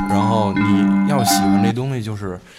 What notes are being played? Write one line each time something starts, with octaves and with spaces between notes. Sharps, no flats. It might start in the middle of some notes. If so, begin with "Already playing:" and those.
Already playing: G3 D4 G#5
G#5
B5
G3 D4
F5
G3 D4 G5